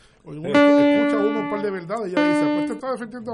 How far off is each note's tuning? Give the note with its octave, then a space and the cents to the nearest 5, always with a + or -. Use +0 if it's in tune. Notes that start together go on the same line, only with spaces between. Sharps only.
D4 -30
D4 +20